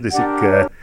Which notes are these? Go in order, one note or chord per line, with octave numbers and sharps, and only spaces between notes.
D4 G4 A#4 D5 F#5
F#5
C#5 E5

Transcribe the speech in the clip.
Dus ik,